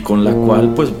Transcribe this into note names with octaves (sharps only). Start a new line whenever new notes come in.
A#2